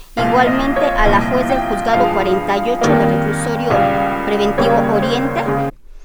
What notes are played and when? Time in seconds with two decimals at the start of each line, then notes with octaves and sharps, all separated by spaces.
0.17 C2 A#2 F3 F5
0.47 D#5
0.76 C#5
1.06 C2 A#2 F3 D#5
1.50 G5
1.93 G2 F3 G#3 F5
2.81 F2 D#3 G3 A#3
3.70 C#2 C#3 G3
4.58 D#2 C#3 G3 A#3 C#5
5.02 C5
5.46 C#3 G#3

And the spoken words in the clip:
igualmente a la juez del juzgado 48 de reclusorio preventivo Oriente,